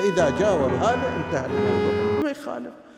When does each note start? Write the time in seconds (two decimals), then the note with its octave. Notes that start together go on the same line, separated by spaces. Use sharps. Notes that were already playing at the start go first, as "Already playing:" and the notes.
Already playing: B4
0.19 E2
0.36 F#2
0.52 E2
0.60 F#2
0.68 E2
0.85 B4
1.50 F#2 G#4
1.58 G#2
1.66 F#2
1.99 A2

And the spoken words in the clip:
إذا جاوب هذا انتهى الموضوع وما يخالف.